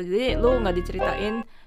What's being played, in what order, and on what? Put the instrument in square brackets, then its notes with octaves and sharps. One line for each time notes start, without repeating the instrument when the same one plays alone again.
[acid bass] D#1 [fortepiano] D#4
[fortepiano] F4 C#5
G4 C5 C#5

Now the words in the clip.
Jadi lu nggak diceritain